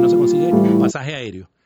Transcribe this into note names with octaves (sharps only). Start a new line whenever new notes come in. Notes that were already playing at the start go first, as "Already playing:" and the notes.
Already playing: A#2 G3 F4
A2 E3 G3